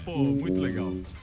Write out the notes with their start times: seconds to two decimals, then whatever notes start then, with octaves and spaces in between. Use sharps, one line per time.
0.15 C#3
0.44 F#2
0.73 F#2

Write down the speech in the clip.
Pô, muito legal.